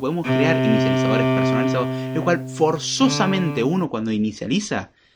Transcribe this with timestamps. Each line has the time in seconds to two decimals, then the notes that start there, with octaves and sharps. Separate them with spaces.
0.25 C3
3.01 D3